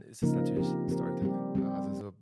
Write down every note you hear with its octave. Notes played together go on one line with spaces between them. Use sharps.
C#3 F3 A#3 D#4 A#4
F3 C4 G4 A#4
F3 C4 G4 A#4
G3 C4 G4
G3 C4 G4